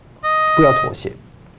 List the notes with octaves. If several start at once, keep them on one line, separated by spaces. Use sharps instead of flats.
D#5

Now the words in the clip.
不要妥协。